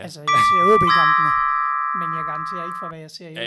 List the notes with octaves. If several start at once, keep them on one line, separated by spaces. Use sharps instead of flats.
D6 B6 D7
C6 D#6 E6 G#6 A#6